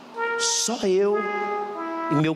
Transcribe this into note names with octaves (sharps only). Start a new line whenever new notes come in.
A#4
G#4
E4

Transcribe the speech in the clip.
só eu e meu